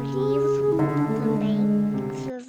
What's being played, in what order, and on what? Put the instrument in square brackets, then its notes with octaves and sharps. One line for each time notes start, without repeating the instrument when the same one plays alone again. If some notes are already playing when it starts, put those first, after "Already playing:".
Already playing: [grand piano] C#3
[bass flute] G4
G#4
E4
[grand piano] D3 [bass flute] D#4
[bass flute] D#4
D4
A3
A3
G#3
[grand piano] C3